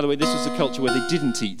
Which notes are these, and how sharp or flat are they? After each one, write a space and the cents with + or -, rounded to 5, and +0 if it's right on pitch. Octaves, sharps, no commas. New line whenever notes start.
B3 -20 D#5 +30 C6 -20
F4 +0 F#5 +0